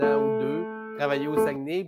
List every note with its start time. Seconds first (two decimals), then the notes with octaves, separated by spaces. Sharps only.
0.02 A3
1.37 A3